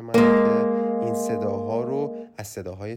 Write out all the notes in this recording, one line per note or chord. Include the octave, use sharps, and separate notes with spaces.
G#3 A#3